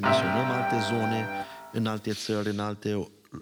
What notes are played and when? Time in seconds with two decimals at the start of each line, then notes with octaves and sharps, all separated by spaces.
0.03 A1 G2 C3 E5 G5